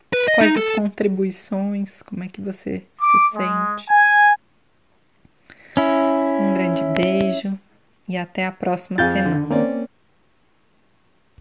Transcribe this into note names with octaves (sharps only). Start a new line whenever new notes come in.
B4
D#5
D#4
A4
D6
G#3
G#5
C#4 E4
F2 G#4 F5 G6 A6
D3
A#3 C4 C#4 D5